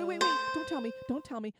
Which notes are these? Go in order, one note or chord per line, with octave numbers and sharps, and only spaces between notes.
C5